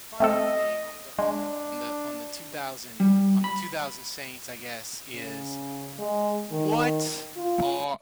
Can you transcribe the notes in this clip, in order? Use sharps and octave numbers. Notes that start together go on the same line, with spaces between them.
A3 C4 A4 D#5
G#3 D4
G3
B5
C#3
G#3
D#3
F4